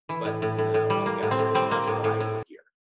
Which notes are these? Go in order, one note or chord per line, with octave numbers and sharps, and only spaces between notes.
E3
A2
A2
A2
A2
G3
A#3
A2
C4
A2
G3 C4
A#3
A2
A2
A2